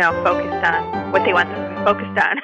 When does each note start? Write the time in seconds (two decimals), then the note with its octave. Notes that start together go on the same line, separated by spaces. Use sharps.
0.10 F2 F3 D4 C5
0.31 D4 D5
0.52 G4 G5
0.73 A4 A5
0.93 G2 G3 D4 G4 G5
1.14 A4 A5
1.35 G4 G5
1.56 D4 D5
1.76 G2 G3 D4 D5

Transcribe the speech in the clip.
know, focused on what they want them to be focused on.